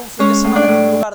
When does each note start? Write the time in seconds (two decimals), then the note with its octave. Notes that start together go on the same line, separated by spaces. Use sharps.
0.19 G#3 C#4 C#5
0.44 A2
0.55 D4 D5
0.68 A2